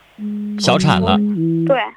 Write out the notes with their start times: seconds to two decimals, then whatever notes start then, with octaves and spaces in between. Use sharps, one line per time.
0.19 G#3
0.63 F#3
1.08 G#3
1.37 E3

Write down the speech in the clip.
小产了，对，